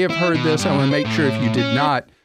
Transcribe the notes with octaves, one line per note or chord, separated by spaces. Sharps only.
E4
B2
G2
C#3
C5
A2
C#4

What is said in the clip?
have heard this. I want to make sure if you did not,